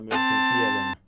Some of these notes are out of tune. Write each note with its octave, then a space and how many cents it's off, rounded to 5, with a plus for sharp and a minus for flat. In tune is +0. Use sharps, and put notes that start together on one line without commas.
C4 +0 A5 +15